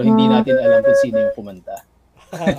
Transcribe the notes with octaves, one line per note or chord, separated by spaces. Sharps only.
A3
C5
C#5
C#5
C#5